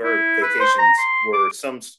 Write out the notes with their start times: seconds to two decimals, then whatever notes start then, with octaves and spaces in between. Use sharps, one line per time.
0.04 E4
0.43 B4
0.60 C5
0.78 A#5
0.98 C6
1.33 D6